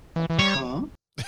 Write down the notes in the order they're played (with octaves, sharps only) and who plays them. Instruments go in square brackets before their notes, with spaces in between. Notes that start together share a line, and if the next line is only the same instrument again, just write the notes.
[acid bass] E3
E3
[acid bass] G3 [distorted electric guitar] C#5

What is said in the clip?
Huh?